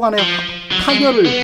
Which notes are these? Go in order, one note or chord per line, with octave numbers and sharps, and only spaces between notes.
F3
F#3
G#3
B3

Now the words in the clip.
간에 화, 타결을